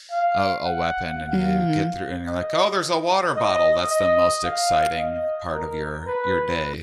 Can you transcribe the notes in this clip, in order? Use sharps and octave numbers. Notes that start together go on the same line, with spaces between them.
F5
F#5
F5
D#5
D#5
D#5
F5
D#5
A#4
B4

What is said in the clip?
a, a weapon. And you Mhm. get through and you're like, oh, there's a water bottle. That's the most exciting part of your, your day.